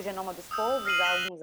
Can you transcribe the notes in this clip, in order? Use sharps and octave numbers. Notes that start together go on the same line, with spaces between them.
D#6 E6 G6
F6 A#6 C7 D#7 F#7
F#6 A#6 B6 E7 F7 G7